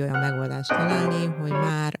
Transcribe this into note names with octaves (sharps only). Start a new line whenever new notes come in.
F#5 F6 F#6
A#1 G#2 D4 D#5 G5 F#6
C2 G4 G5 G#5
C5
G3 C#5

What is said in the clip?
olyan megoldást találni, hogy már